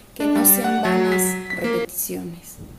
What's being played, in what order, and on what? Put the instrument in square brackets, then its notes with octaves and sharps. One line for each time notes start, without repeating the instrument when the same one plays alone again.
[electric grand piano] D4
G3
F#5
F#3
B6
B6
A#3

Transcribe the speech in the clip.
que no sean vanas repeticiones.